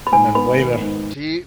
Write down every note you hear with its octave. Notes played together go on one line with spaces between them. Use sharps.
B5
G#2 G#5
B3 B5
D#3
G#2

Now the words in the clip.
en el waiver. Sí,